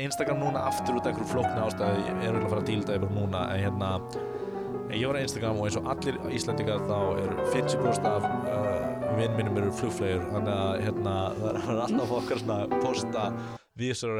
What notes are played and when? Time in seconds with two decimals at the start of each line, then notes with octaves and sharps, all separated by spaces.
0.10 F5
0.19 E5
0.27 D#3 D#5
0.46 G5
0.53 F#2
0.66 G#5
0.78 F#3
0.85 G#5
1.05 D#3
1.30 F#2
1.44 F#5
1.57 F#2
1.82 F#3 F5
2.09 F#3
2.34 A3 A4
2.60 C#3
2.86 C#3
3.12 C#3
3.38 B2
3.64 B2
3.90 A#3
4.15 A#3 G#4
4.35 G#4
4.41 G3
4.55 G4
4.67 B2
4.74 G#4
4.94 E2
5.19 C#3
5.45 E2
5.72 E2
5.98 F#3
6.23 E2
6.49 D3 A4
6.75 G2
7.01 G2
7.27 A#3 F#4
7.38 C5
7.46 B4
7.53 D3
7.66 C5
7.79 G2
7.85 F5
8.04 G#3 F#5
8.23 F#5
8.31 B2
8.44 D#5
8.56 B2
8.63 D#5
8.82 B2 E5
9.02 D5
9.08 B2
9.21 C#5
9.34 B2
9.41 G4
9.51 F4
9.60 A3 F#4
9.80 F#4
9.86 F3
9.99 F4
10.12 C4
10.19 F#4
10.38 A3 F#4
10.58 G4
10.64 A3
10.77 F#4
10.90 F3
10.96 F4
11.15 G2 F#4
11.42 E3
11.55 F4
11.68 A3
11.93 C4 F#4
12.19 C4
12.45 E3
12.71 B3 G4
12.97 A#2
13.23 A#2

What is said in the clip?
að Instagram núna aftur út af einhverju flóknu ástæðu, ég er auðvitað að fara að díla það bara núna en hérna en ég var á Instagram og eins og allir Íslandingar þá eru 50% af uh, vinn mínum eru flugflegur þannig að hérna, það er alltaf okkar svona posta vísur